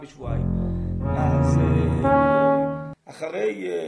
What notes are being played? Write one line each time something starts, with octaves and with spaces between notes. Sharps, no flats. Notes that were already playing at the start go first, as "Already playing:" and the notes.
F1
E2 A#2 C#3
D#2 C#4